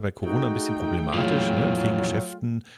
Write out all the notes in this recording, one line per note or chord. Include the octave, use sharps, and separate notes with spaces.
A3 D#4 F#4 G#4 G5
F2 A#2 E3 F#3 F4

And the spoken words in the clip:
bei Corona ein bisschen problematisch. Ne? In vielen Geschäften